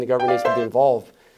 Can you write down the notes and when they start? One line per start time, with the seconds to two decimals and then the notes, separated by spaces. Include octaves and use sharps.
0.20 G5
0.28 D5 F5
0.45 C5 E5